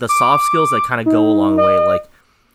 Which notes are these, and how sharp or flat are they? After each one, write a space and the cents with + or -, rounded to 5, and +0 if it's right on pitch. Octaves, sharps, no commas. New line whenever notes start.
D6 +5
D#4 +25
D#5 -40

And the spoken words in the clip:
the soft skills that kind of go a long way, like